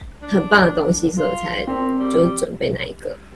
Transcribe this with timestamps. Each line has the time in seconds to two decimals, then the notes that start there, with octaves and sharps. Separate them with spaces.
0.22 D4
1.17 F4
1.67 A#2 C4
1.99 G3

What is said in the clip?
很棒的东西，所以我才就是准备那一个。